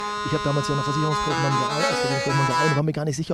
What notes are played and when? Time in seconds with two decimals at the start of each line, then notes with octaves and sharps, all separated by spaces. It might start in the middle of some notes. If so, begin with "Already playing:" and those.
Already playing: G#3
1.10 G#3
1.29 E3
1.50 G#3
1.69 A3
1.79 C#4
1.90 B3
2.10 C#4
2.28 E3 E4
2.48 E3 E4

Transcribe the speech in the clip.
ich habe damals ja noch Versicherungskaufmann als Versicherungskaufmann gearbeitet und war mir gar nicht sicher,